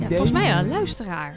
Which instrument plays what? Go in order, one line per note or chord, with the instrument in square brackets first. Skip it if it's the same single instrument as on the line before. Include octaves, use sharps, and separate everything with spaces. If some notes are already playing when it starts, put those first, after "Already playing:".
Already playing: [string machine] G#2 F3 A#3 D#4 A#4
[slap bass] D#3
D3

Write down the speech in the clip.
Ja, volgens mij een luisteraar.